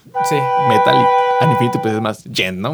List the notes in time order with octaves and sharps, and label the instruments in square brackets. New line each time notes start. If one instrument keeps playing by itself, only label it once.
[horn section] B4 [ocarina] G5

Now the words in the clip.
Sí. metal y An Infinity pues es más gen, ¿no?